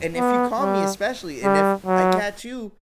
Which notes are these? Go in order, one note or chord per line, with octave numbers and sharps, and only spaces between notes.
B3
G3
G3
F#3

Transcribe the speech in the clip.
and if you call me especially, and if I catch you,